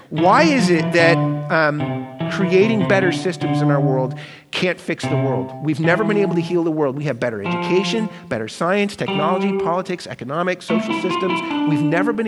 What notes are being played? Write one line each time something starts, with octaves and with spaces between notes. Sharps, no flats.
E3
F3
F3
E3
D3
C3
E3
E3
C3
C3
D3
D3
C3
E3
F3
G3
A3
E4
F4
E4
D4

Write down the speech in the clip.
why is it that um, creating better systems in our world can't fix the world? We've never been able to heal the world. We have better education, better science, technology, politics, economics, social systems. We've never been